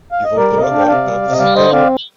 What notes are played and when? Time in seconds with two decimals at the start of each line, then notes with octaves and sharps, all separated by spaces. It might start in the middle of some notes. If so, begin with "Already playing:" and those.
0.12 F5
0.24 D#5
0.37 G3 A#4 D5
0.54 C3 D#5
0.62 D5 F5
0.71 D4
0.79 G5
0.87 C3 D5 F5
1.05 G3
1.22 C3
1.32 D#5
1.39 G3 D5 F5
1.55 D3 C5 D#5
1.72 C4 D5 F5